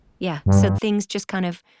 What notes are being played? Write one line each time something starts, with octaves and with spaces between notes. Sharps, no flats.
G2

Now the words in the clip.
yeah. So things just kind of